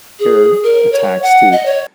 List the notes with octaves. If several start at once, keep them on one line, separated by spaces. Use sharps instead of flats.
G#4
A#4
C#5
F#5
D#5
C#5